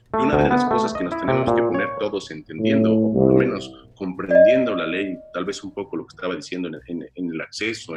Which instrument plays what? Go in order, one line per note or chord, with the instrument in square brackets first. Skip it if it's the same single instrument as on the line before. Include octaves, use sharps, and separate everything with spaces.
[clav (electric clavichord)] A3
D2
B3
A3
D#5
E4
C3
A#2
C#5
[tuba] A2
C2
[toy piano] D5 D#5